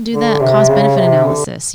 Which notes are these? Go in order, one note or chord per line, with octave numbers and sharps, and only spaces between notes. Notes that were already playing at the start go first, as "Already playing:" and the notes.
D3
C3
C#3
C3
D3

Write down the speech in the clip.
do that cost benefit analysis.